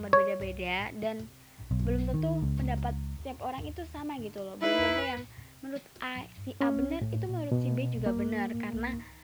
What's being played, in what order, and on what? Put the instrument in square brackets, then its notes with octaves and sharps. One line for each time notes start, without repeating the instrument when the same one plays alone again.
[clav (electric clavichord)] C#5
[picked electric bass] B1
D#3
C#2
[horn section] D#4 E4 [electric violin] B4
[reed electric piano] C#4
A2
A#2
B2
A#3